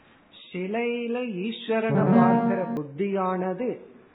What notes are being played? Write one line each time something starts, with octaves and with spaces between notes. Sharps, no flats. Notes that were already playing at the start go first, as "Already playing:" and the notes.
C#3
G3
D3
F#3
A#3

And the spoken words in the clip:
சிலையில ஈஸ்வரனை பார்க்கிற புத்தியானது